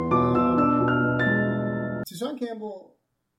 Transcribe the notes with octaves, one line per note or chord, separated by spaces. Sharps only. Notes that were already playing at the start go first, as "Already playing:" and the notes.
Already playing: E2 E3 B3 C6
B2 D6
B2 E6
D4 E6
B2
F6
B2
A6
G#3